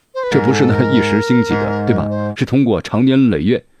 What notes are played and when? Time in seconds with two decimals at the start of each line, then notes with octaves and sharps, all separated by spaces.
0.15 C5
0.23 B4
0.32 G#2 A#4
0.52 A4
0.72 A#4
1.51 G#2
2.10 C5